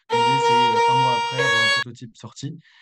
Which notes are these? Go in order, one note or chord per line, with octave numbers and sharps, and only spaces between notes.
A#4
A#4
A#4
C#5